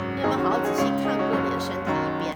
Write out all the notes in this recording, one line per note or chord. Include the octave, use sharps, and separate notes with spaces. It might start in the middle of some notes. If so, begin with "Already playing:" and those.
Already playing: G#1 F#2 C#3 F#4
F#1 F#2 D#3 D#4 G#4
C#4 F#4
C#4 F#4
D#4 G#4
C#2 C#3 G#4 C#5
D#4 G#4
C#4 F#4
F#1 F#2 C#3 C#4 F#4
F#1 F#2 D#3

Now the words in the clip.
你有没有好好仔细看过你的身体一遍？